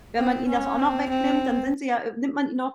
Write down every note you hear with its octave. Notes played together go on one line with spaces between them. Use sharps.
C4
C#4
C4
C4